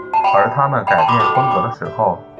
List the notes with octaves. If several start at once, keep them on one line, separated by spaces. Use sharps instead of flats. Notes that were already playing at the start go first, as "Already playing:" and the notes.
Already playing: F#4 C5
A5
G5 B5
G5 B5
A5 C6
B5 D6
F#4 A4 C5 B5 D6
G5 B5
B5 D6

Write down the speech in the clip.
而他们改变风格的时候，